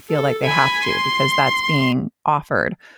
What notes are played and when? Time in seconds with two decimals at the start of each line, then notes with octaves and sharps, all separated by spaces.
0.10 A4
0.45 G#5 B5
0.85 C6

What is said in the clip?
feel like they have to, because that's being offered